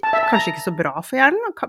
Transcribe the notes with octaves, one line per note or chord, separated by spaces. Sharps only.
A5
E5
A5
A#5